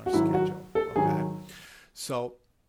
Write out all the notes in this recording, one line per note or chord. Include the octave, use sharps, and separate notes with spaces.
F#4
G#2 D#3 F#3 E4
F#4
A4
G#2 D#3 F#3 G#4